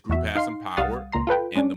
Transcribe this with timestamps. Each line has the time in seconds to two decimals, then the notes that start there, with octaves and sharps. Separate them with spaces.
0.09 E2 F#4 E5
0.35 D#4 F5 C6 C7
0.77 C2 G3 F5 F#5 D#6 A6
1.12 C#2 A#2 A#5 C6
1.27 F4 A4 B4 G5
1.55 G#3 C#4 D4